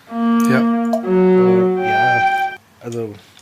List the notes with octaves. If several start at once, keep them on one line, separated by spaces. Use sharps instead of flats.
A#3
F#3
G5